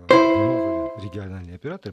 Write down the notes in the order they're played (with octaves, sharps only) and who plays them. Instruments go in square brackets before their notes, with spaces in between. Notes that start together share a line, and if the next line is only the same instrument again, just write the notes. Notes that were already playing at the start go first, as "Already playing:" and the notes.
[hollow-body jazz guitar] E4 C5